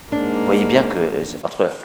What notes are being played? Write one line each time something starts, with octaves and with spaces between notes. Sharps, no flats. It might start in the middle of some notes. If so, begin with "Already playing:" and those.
G#2 A#3 D4